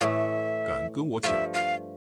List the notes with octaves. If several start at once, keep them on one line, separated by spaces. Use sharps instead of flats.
A2 E3 A3 E5 F5
G2 F3 A3 E5 F5
F5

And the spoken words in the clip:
：“敢跟我抢！”